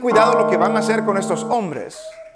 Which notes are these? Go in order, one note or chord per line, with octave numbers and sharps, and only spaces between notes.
D#3 A3 F5 C6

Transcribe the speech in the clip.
cuidado lo que van a hacer con estos hombres,